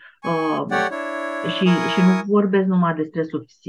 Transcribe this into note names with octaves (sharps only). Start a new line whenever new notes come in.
G#5 C#6
A3 G4 C#5 D5 F#5 G5
D4 E4 C#5
E4 A#4 G#5 C#6 D#6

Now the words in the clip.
uh, și, și nu vorbesc numai de stresul